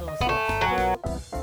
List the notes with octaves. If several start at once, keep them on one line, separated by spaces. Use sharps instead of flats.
B3
A3
F#3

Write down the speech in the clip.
そうそう。